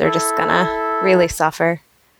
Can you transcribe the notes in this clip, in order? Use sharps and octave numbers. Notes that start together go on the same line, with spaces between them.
E4 A4